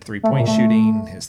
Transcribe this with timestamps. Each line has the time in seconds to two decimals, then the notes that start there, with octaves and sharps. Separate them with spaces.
0.23 A3
0.32 C#3
0.40 A#2
0.48 A3